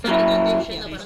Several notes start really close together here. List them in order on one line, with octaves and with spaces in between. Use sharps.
A#3 F#3 E4